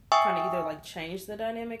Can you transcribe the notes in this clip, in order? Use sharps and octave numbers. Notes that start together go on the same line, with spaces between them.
E5 G5 G#5 C#6 D#6 E6